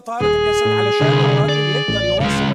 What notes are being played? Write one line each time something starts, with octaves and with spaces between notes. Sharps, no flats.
D#1 G#4
A2
C2 D3
D5
A1
D1 C#3 G#3